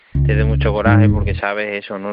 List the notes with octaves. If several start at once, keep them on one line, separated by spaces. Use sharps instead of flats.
C#2
G#2
E1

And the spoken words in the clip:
te dé mucho coraje porque sabes eso, ¿no?